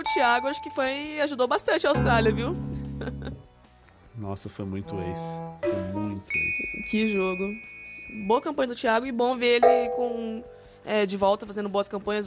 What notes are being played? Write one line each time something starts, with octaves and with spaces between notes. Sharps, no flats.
A5
C#2 B3 C5 G#5
E3
E4 F4 D5
D#4
C#7 D#7
A4 B4 D5 E5 F5 G5